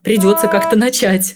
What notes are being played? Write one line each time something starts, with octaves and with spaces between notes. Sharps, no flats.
E4